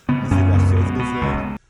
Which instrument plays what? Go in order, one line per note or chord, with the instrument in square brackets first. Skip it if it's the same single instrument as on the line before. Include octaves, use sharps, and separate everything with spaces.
[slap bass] C#3 B3
F#2 C#4
C#2 B3
B2
B2
C#2